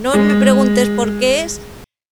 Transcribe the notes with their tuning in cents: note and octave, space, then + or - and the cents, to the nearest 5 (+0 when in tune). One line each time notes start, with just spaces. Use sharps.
G#3 -15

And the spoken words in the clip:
No me preguntes por qué es,